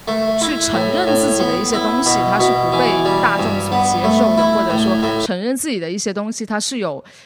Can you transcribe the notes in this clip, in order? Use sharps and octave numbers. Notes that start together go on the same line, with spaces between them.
A3
E4
A2
A2
B3
E4
B2
B2
E3
G3
G2
B3
A3
E4
A2
A2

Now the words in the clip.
去承认自己的一些东西，它是不被大众所接受的，或者说承认自己的一些东西它是有